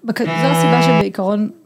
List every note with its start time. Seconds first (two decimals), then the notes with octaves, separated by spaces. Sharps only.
0.25 E3